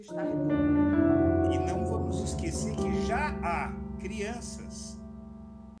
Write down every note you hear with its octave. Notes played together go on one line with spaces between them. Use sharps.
F3 D#4
D4
D3
C#4
F1 D4
G1 D4
E4
C3
F#4
F2
F#4
C#3
F2
C#3
D2
D2
D2
C2 G4